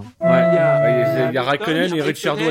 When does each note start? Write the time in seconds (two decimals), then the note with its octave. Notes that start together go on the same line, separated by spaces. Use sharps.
0.22 F3 E5
0.55 D3
0.88 C#3